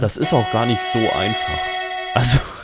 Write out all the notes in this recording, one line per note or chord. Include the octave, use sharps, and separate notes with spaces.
F#4 E5